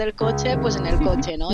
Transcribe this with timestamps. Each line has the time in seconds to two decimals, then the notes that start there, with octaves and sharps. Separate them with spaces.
0.21 C#2 G#4
0.50 C3 D#3